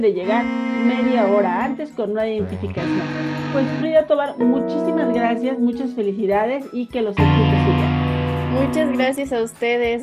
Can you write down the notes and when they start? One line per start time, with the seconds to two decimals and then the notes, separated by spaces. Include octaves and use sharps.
0.23 A#3 C4
2.39 F#2
2.77 D3 B3 D#4
4.40 F#3 B3 E4 A#4
7.18 F2 B2 D3 F4 A5